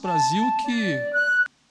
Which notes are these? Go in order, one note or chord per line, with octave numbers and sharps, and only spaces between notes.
A5
D5
F#6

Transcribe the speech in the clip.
Brasil que